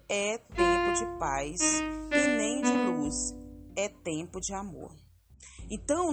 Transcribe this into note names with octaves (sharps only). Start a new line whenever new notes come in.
F4
D#4
D4
B3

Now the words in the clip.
é tempo de paz e nem de luz, é tempo de amor. Então